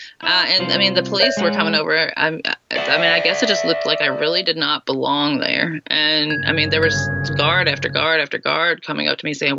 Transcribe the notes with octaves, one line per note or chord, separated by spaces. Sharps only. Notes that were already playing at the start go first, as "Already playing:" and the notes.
E4 E5
C2 F4 C5
C#5 D5 E5
G#3 F#5
D5 E5
G1 F#2 C#3 G#6
G#6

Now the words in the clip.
Uh, and I mean, the police were coming over. I, I mean, I guess it just looked like I really did not belong there. And I mean, there was guard after guard after guard coming up to me saying,